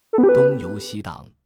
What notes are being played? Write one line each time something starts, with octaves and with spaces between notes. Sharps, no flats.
A4
B3
G4
B4